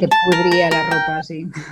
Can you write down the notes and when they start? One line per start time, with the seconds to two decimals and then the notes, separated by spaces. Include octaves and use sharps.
0.11 A5
0.32 A#4
0.51 A#4
0.71 A#4
0.91 G5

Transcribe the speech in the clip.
Que te pudría la ropa, sí.